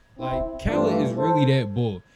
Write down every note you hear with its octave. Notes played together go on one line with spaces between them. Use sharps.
C4 E4
G2 E3 A3 D4 F4
A4 C5